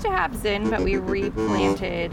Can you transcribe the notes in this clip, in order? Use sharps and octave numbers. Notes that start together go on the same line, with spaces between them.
A2
F#2
F2
E2
F2
A2
G#2
G2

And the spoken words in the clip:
to have Zin, but we replanted